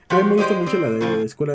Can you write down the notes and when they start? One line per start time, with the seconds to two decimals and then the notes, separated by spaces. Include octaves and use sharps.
0.10 F3 F#4 G4 C5
0.38 G#3 G4 C5 D5 D#5
0.66 C4 D5
1.01 C#3 F3 C4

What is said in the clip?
a mí me gusta mucho la de Escuela